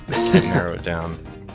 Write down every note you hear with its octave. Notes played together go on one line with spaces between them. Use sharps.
A#2 A#3 F4 A#5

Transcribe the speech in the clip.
I can't narrow it down.